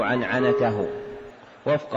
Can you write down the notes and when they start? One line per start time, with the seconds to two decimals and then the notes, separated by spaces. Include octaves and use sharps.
0.04 C#4
0.16 F#4
0.27 A#4
0.39 G#4